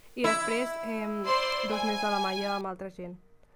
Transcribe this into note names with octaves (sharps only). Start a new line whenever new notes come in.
E4
C5 D5 C6
G#5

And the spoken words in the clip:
I després eh, dos més de la Maia amb altra gent.